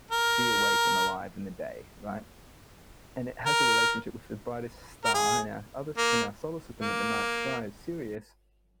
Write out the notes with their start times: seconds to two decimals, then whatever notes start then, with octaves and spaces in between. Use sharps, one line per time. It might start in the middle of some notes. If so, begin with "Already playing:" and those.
0.11 A#4
3.46 A#4
5.05 A#4
5.14 G#4
5.98 A#3
6.81 A#3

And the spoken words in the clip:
be awake and alive in the day, right? And it has a relationship with the brightest star in our other in our solar system at the night sky, Sirius,